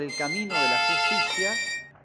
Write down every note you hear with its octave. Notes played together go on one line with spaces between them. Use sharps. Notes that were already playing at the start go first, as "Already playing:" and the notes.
C7
A4 F5
A#6 D7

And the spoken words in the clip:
el camino de la justicia